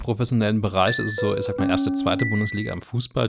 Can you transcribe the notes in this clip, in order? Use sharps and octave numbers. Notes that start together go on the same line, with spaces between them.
A6
B4
C#4
B6